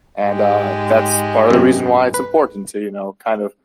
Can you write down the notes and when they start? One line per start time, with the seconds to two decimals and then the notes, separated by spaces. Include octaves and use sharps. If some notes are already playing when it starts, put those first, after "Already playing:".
0.23 G#2 G#3 G4
1.50 F#2 C3
2.14 B4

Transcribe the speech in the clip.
And uh, that's part of the reason why it's important to, you know, kind of